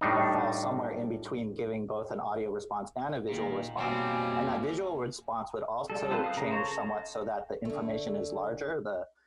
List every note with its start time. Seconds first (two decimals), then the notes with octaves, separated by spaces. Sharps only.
0.01 A2 G3 D4 D#4
3.29 A#2 D#3
3.78 B2 G3 A#3 C4 F#4 C#5 G#5
5.90 G3 A4
6.10 C4 F4 A4 B4 C5
6.24 F5 D#6
6.37 C#3 A#4 A#5
6.51 C5 C#5 A#5
6.63 A4
7.65 D3 A3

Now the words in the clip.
fall somewhere in between giving both an audio response and a visual response. And that visual response would also change somewhat so that the information is larger, the,